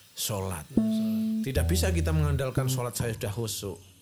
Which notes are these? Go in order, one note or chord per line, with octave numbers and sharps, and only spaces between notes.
A3
E2
C3